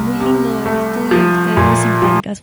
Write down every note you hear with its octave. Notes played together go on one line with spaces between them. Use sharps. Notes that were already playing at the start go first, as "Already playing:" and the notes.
Already playing: C2
C3
A3
F3
A#2
F3